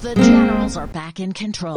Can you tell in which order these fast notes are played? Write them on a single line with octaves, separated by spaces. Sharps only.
G#3 C4 A#3